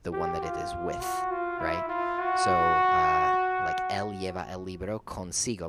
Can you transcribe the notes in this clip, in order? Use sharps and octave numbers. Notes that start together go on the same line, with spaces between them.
G4
F4
F#4
F4
E4
F4
F#4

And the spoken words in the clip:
the one that it is with, right? So uh, like él lleva el libro consigo,